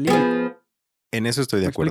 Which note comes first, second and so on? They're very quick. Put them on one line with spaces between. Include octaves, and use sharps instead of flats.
B3 G#4 F3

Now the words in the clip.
límite. En eso estoy de ¿Me acuerdo.